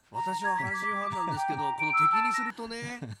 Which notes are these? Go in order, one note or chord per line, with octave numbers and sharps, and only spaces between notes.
A#5
G#6
B6
D6
A#5
G5
A#5
D7
E6
A5
A#6